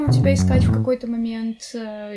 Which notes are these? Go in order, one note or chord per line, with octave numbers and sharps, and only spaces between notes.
B2 D3
F#2
F#2
E2 G#2
A2